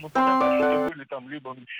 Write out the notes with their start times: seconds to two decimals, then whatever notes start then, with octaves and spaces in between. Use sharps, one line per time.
0.15 C4 C6
0.27 C6
0.40 D5 F#5
0.59 A4 F#5